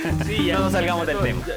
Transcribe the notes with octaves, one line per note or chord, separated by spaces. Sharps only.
F2 D#3
G1 D4
G#2 G3 C#4
C#2 B2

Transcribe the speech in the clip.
Sí, ya, no nos salgamos del tema.